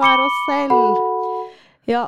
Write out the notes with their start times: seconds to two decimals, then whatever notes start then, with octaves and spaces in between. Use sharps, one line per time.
0.01 B5 D6 C#7 G7
0.70 F#4 A4 F#5 B5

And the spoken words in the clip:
være oss selv. Ja,